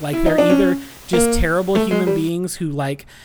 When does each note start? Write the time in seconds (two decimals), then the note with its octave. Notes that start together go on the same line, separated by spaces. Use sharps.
0.13 E4
0.26 D#4
0.38 D4
0.50 C#4
1.13 A#3
1.75 A3
1.91 G#3
2.07 G3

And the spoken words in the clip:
Like they're either just terrible human beings who like